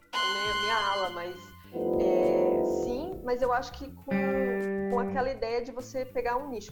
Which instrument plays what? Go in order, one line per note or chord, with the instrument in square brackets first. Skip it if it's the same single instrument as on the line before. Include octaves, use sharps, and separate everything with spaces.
[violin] C6 F#6
[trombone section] F3 G3 A3 B3 D#4 E4
[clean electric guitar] G3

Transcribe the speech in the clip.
a minha, a minha ala, mas é, sim, mas eu acho que com, com aquela ideia de você pegar um nicho,